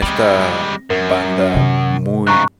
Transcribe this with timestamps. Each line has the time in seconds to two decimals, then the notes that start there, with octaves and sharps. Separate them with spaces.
0.02 G3 G#3 C4
0.90 F#2 A#4
1.54 C3 D#3
2.27 G#2 C#3 A#5 C#6 F#6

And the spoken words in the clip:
esta banda muy